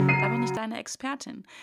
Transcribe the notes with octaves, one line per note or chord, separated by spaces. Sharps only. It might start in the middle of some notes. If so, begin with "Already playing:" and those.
Already playing: C#3 F#3
C7 D#7